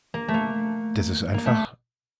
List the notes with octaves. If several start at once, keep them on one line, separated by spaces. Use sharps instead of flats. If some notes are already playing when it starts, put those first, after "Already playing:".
A#3
A3
A#3
A#3
A3